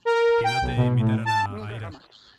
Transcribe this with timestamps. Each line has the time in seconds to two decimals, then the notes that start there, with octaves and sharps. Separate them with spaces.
0.05 A#4
0.44 G5
0.61 B1
0.77 B2
0.98 A2
1.25 A5